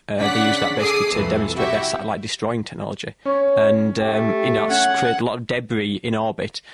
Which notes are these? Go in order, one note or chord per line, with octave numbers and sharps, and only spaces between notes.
C#3 D4 D5 F#5 F#6 B6
G#4 A4 D6 D#6 C7
C2 F2 E3 A4
E4 F#4 G4 E5 G5
C#4 C#5
A3 G4
C#4 F#5 G#6